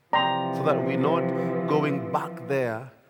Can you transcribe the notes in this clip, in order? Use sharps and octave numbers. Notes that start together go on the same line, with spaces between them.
C3 E3 F3 D5 G5 A#5 C6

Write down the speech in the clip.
so that we're not going back there